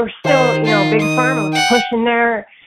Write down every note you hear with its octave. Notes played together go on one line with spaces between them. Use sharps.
D#3 C5
F4
D#6
F#5 G5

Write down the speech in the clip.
were still you know big pharma was pushing their